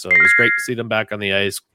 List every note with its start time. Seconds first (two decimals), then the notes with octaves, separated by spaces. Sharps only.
0.11 C7
0.15 A#6
0.20 F6
0.25 G#6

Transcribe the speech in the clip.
So it was great to see them back on the ice.